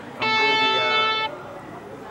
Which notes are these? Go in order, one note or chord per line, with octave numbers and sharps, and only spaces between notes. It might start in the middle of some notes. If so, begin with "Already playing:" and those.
A4